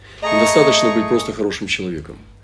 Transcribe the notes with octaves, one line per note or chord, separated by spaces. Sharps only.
A3 G#4 D#5 A#5 C#6